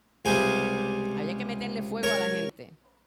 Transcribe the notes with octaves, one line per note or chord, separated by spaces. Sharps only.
C#2 C3 G3 G#4 C5
A#4 C#5